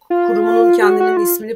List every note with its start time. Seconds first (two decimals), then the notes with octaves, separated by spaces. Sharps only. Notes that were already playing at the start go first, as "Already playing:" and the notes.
0.10 F4
0.82 F#4
1.00 F#4
1.17 F4